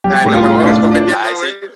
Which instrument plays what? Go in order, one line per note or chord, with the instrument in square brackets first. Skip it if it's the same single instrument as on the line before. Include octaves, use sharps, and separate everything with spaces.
[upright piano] G3 [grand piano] G4
[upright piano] A2
[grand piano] F4
[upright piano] A2
[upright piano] A2 [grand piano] D4
[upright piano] F4
[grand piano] D4